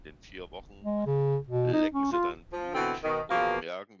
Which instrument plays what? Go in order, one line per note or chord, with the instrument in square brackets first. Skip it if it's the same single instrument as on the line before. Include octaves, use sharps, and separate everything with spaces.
[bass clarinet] G#3
C#3
B2
D#4
C#4
F4
[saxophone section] F3
B2 D3 E3 B3 C4
B2 D#3
E2 B2 F3 A#3